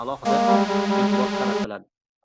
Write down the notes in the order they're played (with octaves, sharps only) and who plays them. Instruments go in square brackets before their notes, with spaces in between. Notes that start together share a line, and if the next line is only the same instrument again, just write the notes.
[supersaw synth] G#3 [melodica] A#3
[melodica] G3
G3
G3
G3
G3